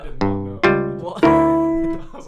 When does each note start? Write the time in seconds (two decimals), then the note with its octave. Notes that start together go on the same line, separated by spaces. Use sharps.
0.21 G2
0.64 C#2 G3 F4
1.23 D2 E4 A#4